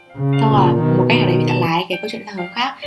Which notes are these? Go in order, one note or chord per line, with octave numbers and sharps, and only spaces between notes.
C#3
A#2
B2 D#3
D#3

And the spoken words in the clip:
xong rồi một cách nào đấy mình sẽ lái cái câu chuyện sang hướng khác.